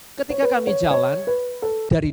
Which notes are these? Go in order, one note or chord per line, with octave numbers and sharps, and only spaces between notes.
C#5
B4
C#5
C#5
B4
A4